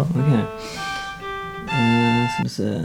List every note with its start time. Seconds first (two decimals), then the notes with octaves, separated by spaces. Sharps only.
0.16 A3
0.76 G5 D6
1.20 G4
1.67 F5 A5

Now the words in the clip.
Ok. Eh, skal vi se